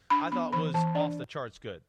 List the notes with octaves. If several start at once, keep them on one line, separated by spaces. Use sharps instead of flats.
D4 B5
B3 B5
E3 B5
E3 A5
D4 D5